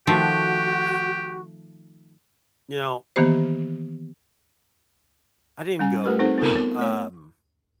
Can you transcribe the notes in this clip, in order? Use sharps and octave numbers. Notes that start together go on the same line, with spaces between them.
D#3 F3 A3 F#4 G4
D#3 E3 A#3 B3 G4 C5
G3 C#4 G#5
A3 F4 G4 A#4 B4
C4 D#4 A4 C5 F#5
B3 D#4 F4 A4 A#4
B3
A3 C#5